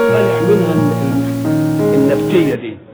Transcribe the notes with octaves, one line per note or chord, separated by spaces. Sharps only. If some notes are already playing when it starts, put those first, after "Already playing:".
Already playing: A#3 A#4 C#5
A#2
F3
A#2
C#4
D#3
G#3
D#3